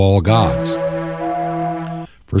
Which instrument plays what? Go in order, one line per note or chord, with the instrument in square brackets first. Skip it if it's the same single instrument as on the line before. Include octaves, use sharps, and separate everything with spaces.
[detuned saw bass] E3 [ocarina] C#5
[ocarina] F5